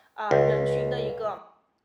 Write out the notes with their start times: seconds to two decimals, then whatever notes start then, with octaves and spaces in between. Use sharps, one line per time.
0.31 C#2